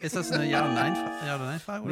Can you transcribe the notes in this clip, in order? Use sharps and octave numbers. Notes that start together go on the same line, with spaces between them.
A#3 E4
G#4 D5 G5